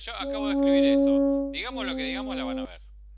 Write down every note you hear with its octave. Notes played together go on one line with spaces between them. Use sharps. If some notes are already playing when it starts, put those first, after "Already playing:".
C#4
C4